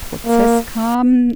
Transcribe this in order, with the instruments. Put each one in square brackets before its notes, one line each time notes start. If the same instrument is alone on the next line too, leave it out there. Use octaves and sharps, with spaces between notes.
[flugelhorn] A#3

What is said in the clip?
Prozess kam.